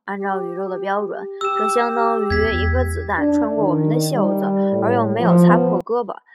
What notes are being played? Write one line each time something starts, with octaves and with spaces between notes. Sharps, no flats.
G4
G4 E6 E7
E2 G#6 B6
D4
D#3
G3
A2
F3
B3